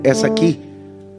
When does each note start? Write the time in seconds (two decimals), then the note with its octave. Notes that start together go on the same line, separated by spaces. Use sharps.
0.14 A3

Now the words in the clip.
Essa aqui